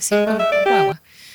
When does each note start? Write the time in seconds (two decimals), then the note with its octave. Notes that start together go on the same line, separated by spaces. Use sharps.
0.11 G#3
0.26 A3
0.39 E5
0.52 D5
0.65 G4